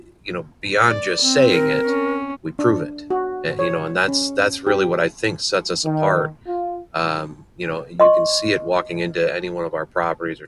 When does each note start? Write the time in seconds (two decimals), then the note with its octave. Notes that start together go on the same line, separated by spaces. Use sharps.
0.78 D5
1.21 C4
1.51 A#4
1.86 C#4
2.59 D4
3.10 F#4
3.59 C#5
4.08 C#4
4.67 G4
5.85 D#3
6.48 F4
8.00 D#5 C6 C#6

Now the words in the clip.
you know, beyond just saying it, we prove it. And, you know, and that's that's really what I think sets us apart. Um, you know, you can see it walking into any one of our properties or